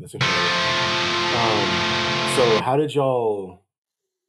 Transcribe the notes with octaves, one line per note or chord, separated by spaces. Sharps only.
F3 A3